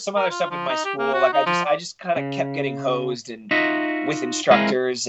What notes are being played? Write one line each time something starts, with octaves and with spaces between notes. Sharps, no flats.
A#4
F4
F3
D#4
G4
A#3
F#4
D#4
F3
D5
C#3
D#4 F4 F#4 D#5 E5
G#3 C4 E4 A#4 F5 G#5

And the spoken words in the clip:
some other stuff with my school. Like I just I just kind of kept getting hosed and with instructors,